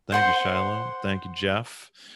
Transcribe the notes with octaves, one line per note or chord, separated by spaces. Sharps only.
C5 F#5 C6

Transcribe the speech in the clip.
thank you, Shiloh. Thank you, Jeff.